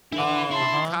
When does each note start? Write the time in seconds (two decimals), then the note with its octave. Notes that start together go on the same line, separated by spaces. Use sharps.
0.12 D4 E4 B4
0.51 E4 A5 C6